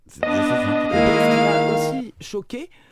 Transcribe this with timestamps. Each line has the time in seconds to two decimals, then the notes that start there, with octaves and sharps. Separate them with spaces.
0.23 B3 D4 D#5
0.91 D#3 G#3 A#3 E4 F5